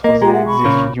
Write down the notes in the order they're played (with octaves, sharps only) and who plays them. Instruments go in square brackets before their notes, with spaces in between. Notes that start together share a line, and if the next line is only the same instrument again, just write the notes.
[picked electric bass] A#3 [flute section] D#5
[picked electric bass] G#3 [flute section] F4 G4 A#5
[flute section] E5 F#5
B5 C#6
[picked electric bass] A#2 C#3 A#3